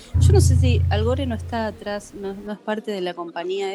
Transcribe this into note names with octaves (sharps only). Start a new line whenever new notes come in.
F2 A#2 C#3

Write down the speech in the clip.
Yo no sé si Algore no está atrás, no, no es parte de la compañía